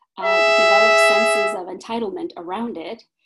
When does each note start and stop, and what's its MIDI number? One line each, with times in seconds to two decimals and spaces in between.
0.22 1.56 68
0.22 1.56 76